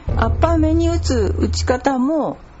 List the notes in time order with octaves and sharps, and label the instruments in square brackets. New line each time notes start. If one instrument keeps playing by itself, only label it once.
[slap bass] D1 A#2 [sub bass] E2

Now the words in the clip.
アッパー目に打つ打ち方も